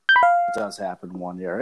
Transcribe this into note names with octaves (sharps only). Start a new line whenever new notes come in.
G6
B5
F5